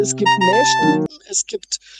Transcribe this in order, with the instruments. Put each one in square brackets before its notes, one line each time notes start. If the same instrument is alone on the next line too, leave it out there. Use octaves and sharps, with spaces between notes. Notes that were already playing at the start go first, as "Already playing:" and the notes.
Already playing: [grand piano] C3
[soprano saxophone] A#5
A#5
A5
[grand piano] D#3 F#3 A#3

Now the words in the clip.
Es gibt Nähstuben, es gibt